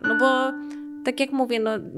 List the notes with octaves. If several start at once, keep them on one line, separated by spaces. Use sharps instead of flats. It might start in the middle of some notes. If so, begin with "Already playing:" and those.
D4 F#6